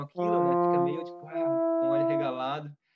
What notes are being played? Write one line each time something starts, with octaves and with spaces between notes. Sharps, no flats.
F3
E4